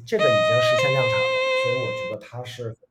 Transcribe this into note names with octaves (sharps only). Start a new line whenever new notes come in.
D#5
C5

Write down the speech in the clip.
这个已经实现量产了，所以我觉得它是